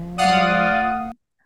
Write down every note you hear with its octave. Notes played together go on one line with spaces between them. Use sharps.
F4 D5 F5 F#5 D#6